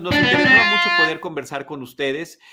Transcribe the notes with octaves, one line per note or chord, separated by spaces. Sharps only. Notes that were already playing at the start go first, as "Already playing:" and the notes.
D4
B3
D4
C4
F4